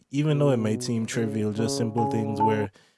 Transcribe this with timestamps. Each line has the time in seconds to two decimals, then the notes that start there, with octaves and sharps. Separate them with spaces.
0.29 B2
1.13 C#3
1.56 C#3
1.98 C#3 G#5
2.40 A5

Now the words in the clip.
Even though it might seem trivial, just simple things where